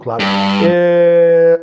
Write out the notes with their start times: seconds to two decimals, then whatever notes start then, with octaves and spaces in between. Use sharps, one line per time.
0.20 G2